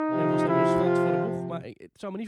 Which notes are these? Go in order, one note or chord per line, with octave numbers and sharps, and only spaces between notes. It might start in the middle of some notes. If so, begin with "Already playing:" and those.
Already playing: D#4
C3 F3
E4
F4